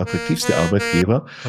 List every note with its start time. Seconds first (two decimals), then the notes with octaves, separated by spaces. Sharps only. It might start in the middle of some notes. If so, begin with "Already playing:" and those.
0.06 A#3
0.42 B3
0.79 A#3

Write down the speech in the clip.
attraktivste Arbeitgeber,